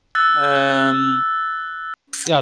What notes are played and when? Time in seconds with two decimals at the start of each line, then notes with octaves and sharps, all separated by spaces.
0.15 E6 F#6 A6